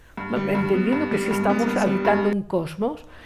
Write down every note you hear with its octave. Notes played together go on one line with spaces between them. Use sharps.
G2
G3
G2
B3
G2
G3
G2
B3
G2
G3
G2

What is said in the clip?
Entendiendo que sí estamos sí, sí. habitando un cosmos